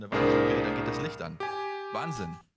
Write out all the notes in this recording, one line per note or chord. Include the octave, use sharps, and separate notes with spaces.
C2 A2 D4 G#4 A#4 C5
G4 G#5